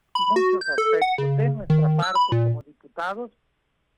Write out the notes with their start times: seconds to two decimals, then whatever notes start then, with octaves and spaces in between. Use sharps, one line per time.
0.15 B5
0.36 F#4
0.61 G6
0.78 A4
1.02 F#5
1.18 C#3
1.70 D#3
2.02 E6
2.15 B5
2.32 A#2